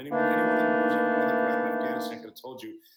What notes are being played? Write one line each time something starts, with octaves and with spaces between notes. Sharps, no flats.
D#3 E3 A3 A#3 D4 D#4